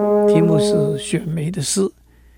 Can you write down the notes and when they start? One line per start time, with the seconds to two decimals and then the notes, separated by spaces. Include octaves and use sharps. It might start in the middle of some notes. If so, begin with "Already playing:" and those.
Already playing: G#3
0.41 G#3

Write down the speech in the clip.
题目是《雪梅》的诗